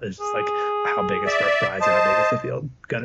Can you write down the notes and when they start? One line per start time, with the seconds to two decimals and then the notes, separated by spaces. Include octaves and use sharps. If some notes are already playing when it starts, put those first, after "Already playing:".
0.20 G#4
1.26 D5 E5
1.81 C5 D#5 A5